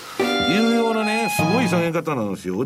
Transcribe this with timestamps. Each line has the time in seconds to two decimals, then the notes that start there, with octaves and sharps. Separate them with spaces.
0.20 B3 D4 G4 F5
1.00 G#5
1.39 A2 F3 D#5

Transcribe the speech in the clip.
いうようなね、すごい下げ方なんですよ。